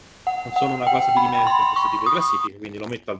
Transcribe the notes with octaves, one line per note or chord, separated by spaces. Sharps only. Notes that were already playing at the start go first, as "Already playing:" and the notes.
F#5
F#5
G5
B5
B5
C6
C#6
D#6